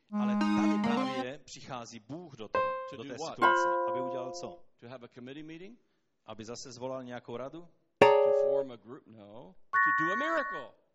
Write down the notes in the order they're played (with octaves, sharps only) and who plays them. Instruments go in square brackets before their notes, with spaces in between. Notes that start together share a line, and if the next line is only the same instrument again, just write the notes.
[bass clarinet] G#3
[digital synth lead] D#4
A#3
C4
[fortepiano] C5
[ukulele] F4 C5 B5
[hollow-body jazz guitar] G#4 C#5 D5 G5 A5 A#5
[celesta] C#6 F#6 A6 A#6